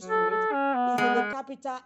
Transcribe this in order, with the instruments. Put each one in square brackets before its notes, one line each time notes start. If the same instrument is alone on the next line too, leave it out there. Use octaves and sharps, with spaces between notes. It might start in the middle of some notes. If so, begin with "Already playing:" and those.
Already playing: [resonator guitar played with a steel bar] F#3
[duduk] A4
A4
C#4
B3
[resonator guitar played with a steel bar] G#3 [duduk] B3
[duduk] B3